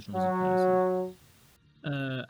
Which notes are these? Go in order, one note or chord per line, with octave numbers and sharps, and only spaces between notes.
F#3